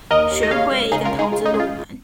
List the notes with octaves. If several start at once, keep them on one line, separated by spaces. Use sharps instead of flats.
D#2 A#4 D#5
D#2
D#5
C#3 C#5 F5
C#2
C#3 D#4 G#4
F4 A#4
C#3
D#4 G#4
C#3 F4
D#4
C#2 G#4
F4